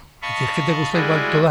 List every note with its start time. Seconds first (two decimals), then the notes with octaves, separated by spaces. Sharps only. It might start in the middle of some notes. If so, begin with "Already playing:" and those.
0.22 D#5 F5 A5 B5 C#6
0.93 G3 G#3 E4 F#4 G#4 B4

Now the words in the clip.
Y es que te gusta igual todas